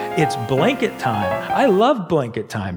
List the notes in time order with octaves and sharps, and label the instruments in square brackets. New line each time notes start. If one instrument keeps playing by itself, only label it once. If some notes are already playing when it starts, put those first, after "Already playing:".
Already playing: [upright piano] A#2 G#3 C4 F4 G#4 [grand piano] G#5
[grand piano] F5
G5
[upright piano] C2 C3 G3 C4 F4 [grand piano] F5
[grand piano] G5
G#5
C#5
[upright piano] C2 A#2 F3 [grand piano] E5
[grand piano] G5